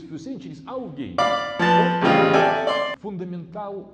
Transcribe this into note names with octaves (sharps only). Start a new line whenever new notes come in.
D5 F5 B5 D6
F3 B4 A5
A1 C#3 G3 C4 F4 D#5
A4 D5 E5 G5 G#5
D5 C6